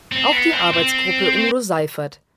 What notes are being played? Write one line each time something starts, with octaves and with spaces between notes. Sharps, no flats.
C4
B3
C4
C4